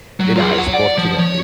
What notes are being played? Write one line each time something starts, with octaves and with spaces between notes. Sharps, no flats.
F#3
F4 G#4
C#5 F#5
D5
F3
C#5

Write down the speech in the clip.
Dhinaca isboortiga